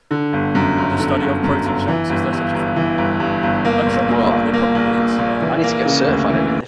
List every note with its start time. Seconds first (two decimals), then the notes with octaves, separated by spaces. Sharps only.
0.11 D3
0.33 G1
0.55 F#2
0.78 G1
1.00 D3
1.22 G1
1.44 F#2
1.66 G1
1.88 E3
2.09 G1
2.32 G2
2.54 G1
2.76 E3
2.98 G1
3.20 G2
3.43 G1
3.65 A#3
3.86 A#1
4.09 A#2
4.31 A#1
4.53 A#3
4.75 A#1
4.97 A#2
5.19 A#1
5.42 E3
5.63 A#3
5.85 C#3
6.07 D2
6.30 E3